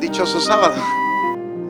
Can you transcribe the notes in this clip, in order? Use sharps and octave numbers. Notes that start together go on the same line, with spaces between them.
A#4
D#5
B5